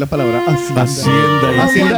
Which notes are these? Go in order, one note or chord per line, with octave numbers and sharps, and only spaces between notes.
F4
A#4 D5
C4 A#6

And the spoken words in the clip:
la palabra hacienda. Hacienda y Hacienda,